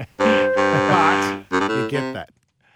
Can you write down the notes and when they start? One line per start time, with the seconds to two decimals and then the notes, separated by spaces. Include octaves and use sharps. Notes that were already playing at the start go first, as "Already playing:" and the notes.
0.20 G2 C5
0.57 G2
1.52 F#2
1.60 G2
1.68 A2
1.93 C3